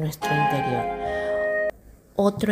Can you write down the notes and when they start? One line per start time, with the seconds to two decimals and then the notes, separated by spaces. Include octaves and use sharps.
0.22 F3 G#3 C4 G#5
0.44 G#5
0.49 G5
0.76 F5
1.04 D#5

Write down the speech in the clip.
nuestro interior. Otro